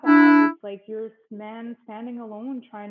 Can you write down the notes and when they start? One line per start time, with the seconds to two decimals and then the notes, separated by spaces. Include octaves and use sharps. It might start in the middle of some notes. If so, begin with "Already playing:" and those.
0.06 D4 E4